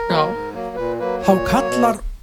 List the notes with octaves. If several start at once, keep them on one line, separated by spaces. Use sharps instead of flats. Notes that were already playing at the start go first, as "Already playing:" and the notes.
Already playing: A#4
F#3 A#3
G#2
F#3 A#3
A#2 B4
F#3 A#3 B4
A#2 C#5
F#3 A#3
B2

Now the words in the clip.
Já, þá kallar